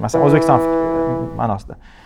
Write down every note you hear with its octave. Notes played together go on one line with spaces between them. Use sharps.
E3